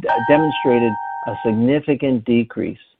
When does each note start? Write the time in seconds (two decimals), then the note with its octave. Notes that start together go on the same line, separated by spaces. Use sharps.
0.09 G5 G#5 A#5 G6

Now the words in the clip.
demonstrated a significant decrease